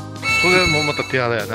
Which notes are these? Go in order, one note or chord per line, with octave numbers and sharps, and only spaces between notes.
E6 C#7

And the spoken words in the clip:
それもまた手荒やね。